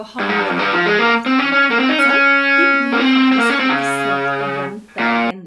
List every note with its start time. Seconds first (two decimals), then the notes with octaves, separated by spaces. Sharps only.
0.19 G2
0.29 G#2
0.39 G2
0.50 F2
0.59 G2
0.73 F3
0.86 G#3
0.99 A#3
1.26 C4
1.39 C#4
1.52 C#4
1.71 A#3
1.80 C4
1.89 D#4
1.99 C#4
2.10 C#4
2.92 A#3
3.00 C4
3.32 C4
3.39 A#3
3.50 C#4
3.59 C4
3.69 C#3
4.99 A#2